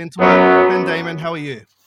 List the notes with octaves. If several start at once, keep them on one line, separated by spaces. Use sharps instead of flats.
F#2 F#3 B3